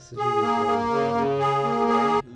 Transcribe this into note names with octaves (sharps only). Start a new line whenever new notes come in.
G#4
A#3
A#3
C#3
C#3
G#4
A#3
G#4